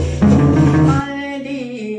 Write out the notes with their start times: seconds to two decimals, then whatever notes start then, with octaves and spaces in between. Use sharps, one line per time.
0.21 F2 C#3 G#3
0.38 D3
0.56 D#3
0.66 D3
0.73 D#3